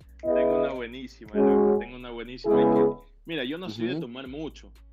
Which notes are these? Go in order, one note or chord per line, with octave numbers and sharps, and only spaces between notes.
B3 E4 G#4 D#5
G#3 C#4 F#4
C#3 G#3 B3 E4 G#4